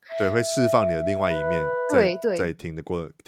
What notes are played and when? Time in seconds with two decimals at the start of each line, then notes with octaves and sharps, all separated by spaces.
0.10 E5
1.28 B4